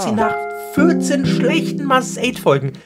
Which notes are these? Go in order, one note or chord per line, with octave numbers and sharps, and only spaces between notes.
G#4 F5
F#3 C4
E3 G3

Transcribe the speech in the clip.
sie nach 14 schlechten Mass 8 Folgen.